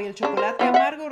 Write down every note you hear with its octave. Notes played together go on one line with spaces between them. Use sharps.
C#3 D4
A#4 C5
E3 B3 F4
E5 F#5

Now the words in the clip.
y el chocolate amargo